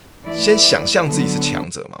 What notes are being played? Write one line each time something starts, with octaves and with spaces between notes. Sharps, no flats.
E3 A3 E4 D5
D3 F#3 B3 D4 A4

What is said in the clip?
先想象自己是强者嘛。